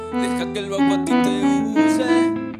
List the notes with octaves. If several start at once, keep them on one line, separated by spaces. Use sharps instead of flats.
B3
C#4
B3
C#4
D#4
E4